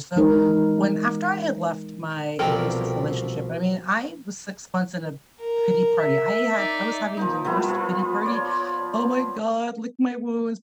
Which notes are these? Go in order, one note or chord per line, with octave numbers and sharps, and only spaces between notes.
E3 G#3 D#4 A#4
C2 B2 F3 C4 A4 A#4 D5 G5
A#4
E5
D#4 D5
F3 A#3 D#4
F3 G3 B3 E4
F3
C#5 D5